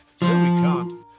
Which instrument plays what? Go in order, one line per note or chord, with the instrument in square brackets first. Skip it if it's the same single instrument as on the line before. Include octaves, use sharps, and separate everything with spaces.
[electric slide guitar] F3